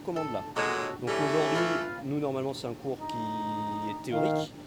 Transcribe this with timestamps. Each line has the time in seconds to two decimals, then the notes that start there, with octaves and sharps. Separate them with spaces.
0.16 A4
0.56 A#2 G#3 F#4 A4 C#5
1.07 E3 G3 A3 C#4
1.55 F4 B4 F5
3.00 D#4
4.12 D#3 F5